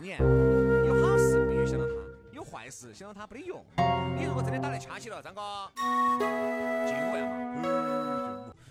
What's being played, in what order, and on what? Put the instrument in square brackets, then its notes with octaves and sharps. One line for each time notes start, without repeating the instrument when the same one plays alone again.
[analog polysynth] C2 C3 [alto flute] A#4
[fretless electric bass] F2 F#3 [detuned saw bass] C3 [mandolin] F5 A#5 C#6
[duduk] B3 [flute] C#6 [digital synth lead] A#6
[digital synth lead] G#4 [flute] E5
[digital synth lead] C#5 [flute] E6